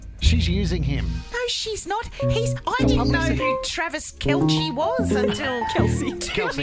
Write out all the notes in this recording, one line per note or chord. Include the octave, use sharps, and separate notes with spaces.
A#1 E2
B2 C#5
C2 B2 C4 D4 G#4
C5 C6
C#3
D#3
A#5
E5
F2
G#3
F#7
A#6
A5
D#1
F4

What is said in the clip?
She's using him. No, she's not. He's. I For didn't know who Travis Kelce was until Kelsey. two Kelsey.